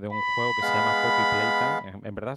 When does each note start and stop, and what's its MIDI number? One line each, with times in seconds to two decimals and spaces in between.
0.13 1.91 83
0.62 1.79 56
0.62 1.79 59
0.62 1.79 77